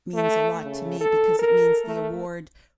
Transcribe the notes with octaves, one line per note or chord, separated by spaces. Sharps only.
A3
C#3
A4
A#4
A3